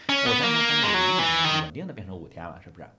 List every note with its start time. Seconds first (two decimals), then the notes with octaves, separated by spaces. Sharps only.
0.09 C#4
0.26 B3
0.43 A#3
0.83 G#3
0.94 F#3
1.19 E3
1.45 D#3